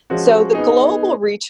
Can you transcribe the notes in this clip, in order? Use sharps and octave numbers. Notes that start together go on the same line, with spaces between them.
F3 G#3 C#4 F#4
B3 D#4 G#4